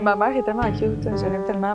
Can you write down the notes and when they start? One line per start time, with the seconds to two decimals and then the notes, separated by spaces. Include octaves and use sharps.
0.03 G#4
0.62 A1 G#2 D3
1.12 G3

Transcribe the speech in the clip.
ma mère est tellement cute, je l'aime tellement.